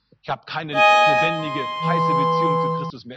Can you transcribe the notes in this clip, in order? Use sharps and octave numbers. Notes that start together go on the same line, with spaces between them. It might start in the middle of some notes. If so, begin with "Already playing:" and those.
D#5 G#5
C6
E3